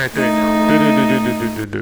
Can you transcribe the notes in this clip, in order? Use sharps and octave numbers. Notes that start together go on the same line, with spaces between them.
A3 D#4